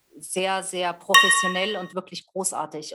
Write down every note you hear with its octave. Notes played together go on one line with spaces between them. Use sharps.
C#6 A#6 F7